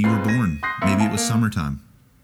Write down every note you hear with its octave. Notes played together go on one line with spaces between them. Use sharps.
F2 G#2 G#3 F4 B4 C7
G#6 A#6 D#7
C6 D#6 F#6 G6 A#6 C7
F2 A#3 E5 C6 C#7
F5 G#5 A5
A#3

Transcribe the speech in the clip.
you were born. Maybe it was summertime.